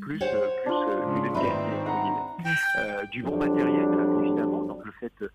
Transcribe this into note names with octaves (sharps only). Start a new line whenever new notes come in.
C5 C#5 F#5
D4 F4
G#2 C#3
G#2 D#3 C4 D#4 B4 D5 E5
F#5 A#5
G5
F2 F#3 G3 D4